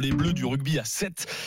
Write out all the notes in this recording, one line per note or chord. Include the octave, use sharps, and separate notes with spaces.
D4
D3
F#3